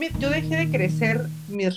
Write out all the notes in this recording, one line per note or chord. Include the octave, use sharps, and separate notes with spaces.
A#2 D#3